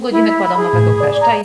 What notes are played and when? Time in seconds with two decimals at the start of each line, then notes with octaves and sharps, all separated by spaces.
0.11 E4
0.44 B5
0.57 G#4
0.73 A2
1.00 D5
1.21 A#5